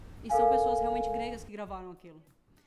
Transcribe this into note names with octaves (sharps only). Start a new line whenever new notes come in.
A4 A#4 F5 G#5